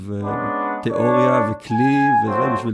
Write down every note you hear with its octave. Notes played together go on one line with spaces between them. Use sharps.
G#3 B3 C#4 D4
D4 C#5
G#5
F3 F#3 A3 C4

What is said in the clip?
ותיאוריה וכלי וזה, בשביל